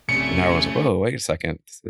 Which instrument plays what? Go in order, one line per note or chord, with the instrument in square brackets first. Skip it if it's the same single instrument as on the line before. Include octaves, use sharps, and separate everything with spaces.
[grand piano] A#1 C3 [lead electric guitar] A3 [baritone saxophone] C#4 [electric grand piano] C#7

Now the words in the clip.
And now everyone's like, whoa, wait a second,